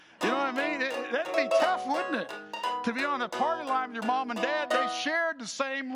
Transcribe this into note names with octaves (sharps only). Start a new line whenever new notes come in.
E3 G#3 B3 D#4 F#4
E3 G#3 B3
D#3 F#3 C#4
D#3 F#3
C#5 E5
C#5 E5
B2 G#3 C#4 D#5 F#5
B2 G#3 C#4
D#3 G#3
A#5
D#3 G#3 B3 B5
B2 F#3
B2 F#3 B3
D#3 G#3
D#3 G#3
E3 B3
E3 B3 D#5 F#5